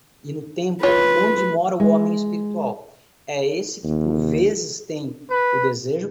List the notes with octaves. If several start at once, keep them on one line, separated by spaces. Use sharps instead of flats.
F4 B4 C#5
G#3
D#2
B4